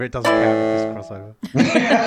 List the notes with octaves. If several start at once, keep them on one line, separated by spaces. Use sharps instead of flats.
A2 E3 E4 D5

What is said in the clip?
It doesn't count if it's a crossover.